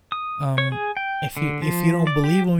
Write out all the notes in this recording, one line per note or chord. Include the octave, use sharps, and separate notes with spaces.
D#6
C#5
G#4
G5
D3
F3
D5
G4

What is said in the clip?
Um, if you if you don't believe him,